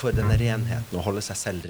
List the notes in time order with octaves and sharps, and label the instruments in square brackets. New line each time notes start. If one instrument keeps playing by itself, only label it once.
[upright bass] A#2
G#2
A#2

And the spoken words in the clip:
for denne renheten, å holde seg selv